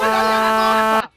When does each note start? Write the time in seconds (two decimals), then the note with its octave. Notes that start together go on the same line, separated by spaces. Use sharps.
0.02 A3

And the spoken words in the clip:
Olha a nota!